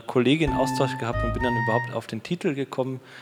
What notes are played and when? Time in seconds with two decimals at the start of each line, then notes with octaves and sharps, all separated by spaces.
0.47 C3 A5
1.13 G#1 D#5
1.40 B2 A#5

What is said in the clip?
Kollegin Austausch gehabt und bin dann überhaupt auf den Titel gekommen,